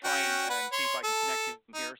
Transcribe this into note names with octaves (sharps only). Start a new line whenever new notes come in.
C#4 F#4 G5
B4 F#5
C#5 C6
A4
D#4